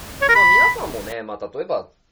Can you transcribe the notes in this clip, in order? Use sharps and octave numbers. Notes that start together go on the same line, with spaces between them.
C#5
A#4
B5